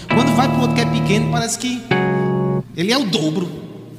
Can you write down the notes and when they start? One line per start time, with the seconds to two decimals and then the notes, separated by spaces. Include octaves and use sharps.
0.11 D#2 A#2 E4
1.91 C#2 F#3 F#4 G#4 F#5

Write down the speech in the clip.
Quando vai para o outro que é pequeno, parece que ele é o dobro.